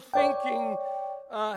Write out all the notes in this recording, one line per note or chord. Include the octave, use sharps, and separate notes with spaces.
C#5 D5 G5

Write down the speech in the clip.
thinking uh,